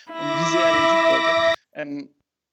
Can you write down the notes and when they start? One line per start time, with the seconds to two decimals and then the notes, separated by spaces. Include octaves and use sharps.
0.13 E4 E5 D6 A#6